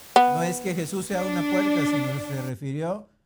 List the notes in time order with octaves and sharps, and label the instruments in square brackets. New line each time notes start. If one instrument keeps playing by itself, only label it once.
[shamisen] B3
[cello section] D4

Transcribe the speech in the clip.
no es que Jesús sea una puerta, sino se refirió